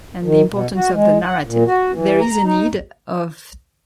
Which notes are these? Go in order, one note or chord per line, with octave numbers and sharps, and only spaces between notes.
D#3
B2
F#4
G#3
F#5
A#2
F#4
E3
A#5
D#4